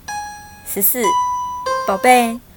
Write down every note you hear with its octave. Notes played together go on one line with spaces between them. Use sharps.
G#5
B5
C5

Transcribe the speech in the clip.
十四，宝贝，